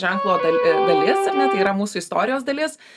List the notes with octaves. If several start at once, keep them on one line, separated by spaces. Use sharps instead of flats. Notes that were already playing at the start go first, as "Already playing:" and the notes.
C#5
B4
G4
G4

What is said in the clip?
ženklo e, dalis, ar ne, tai yra mūsų istorijos dalis.